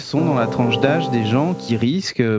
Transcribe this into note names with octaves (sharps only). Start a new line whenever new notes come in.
C3 G3 C4 G4 A#4
A4 C5
G4 A#4
C3 G3 C4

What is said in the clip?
sont dans la tranche d'âge des gens qui risquent